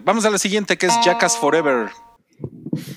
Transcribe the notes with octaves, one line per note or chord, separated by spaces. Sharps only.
A#3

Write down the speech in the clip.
Vamos a la siguiente, que es Jackass Forever.